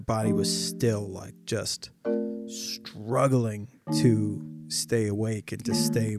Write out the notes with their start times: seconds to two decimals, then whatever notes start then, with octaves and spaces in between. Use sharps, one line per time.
0.22 F3 A3 D4 G4
2.05 A3 C4 F4 A#4 D5
3.87 D#3 A#3 D#4
5.70 D#3 A#3 F4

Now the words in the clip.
body was still like just struggling to stay awake and to Yeah. stay